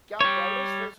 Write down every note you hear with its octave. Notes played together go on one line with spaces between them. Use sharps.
G3 C#5